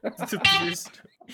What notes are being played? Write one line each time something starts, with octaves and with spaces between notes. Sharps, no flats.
G4